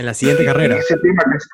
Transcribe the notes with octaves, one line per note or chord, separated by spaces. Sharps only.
B4